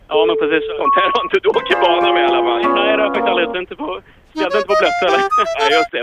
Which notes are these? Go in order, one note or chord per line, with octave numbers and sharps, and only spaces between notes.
A4
C#6
B4 C5
F4 G#4 C5 D5
C5 D5 F5 G#5
B4
B3 C#4
A#3
D#4
C#5
D#5
F5
G4
D#6
E5
A4
F5